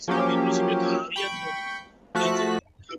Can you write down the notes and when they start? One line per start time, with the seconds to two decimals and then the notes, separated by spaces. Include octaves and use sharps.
0.08 F3 F#3 A#3 C#4 G4
1.16 G5 B5 C#6
2.15 F3 A3 F#4 A5 F#6 B6